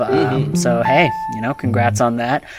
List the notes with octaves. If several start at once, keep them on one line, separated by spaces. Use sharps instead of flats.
G4
D3
F3
A5
G#2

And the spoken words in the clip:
Um, So hey, you know, congrats on that.